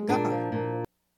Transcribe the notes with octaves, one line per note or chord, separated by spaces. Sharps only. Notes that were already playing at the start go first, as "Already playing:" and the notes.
Already playing: G#3
A#2 D4
F3
A#2